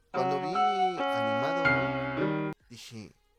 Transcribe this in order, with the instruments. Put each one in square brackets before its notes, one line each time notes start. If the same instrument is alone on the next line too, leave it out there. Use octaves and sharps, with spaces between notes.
[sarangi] F#3
[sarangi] F#5 [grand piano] E6
[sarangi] C#4
[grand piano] C2 F6 C7
D#3 G3